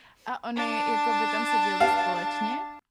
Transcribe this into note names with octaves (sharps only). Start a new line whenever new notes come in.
D4 A5
F5